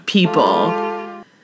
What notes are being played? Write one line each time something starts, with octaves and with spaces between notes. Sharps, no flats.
G#3 F4 G4 A4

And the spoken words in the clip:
people.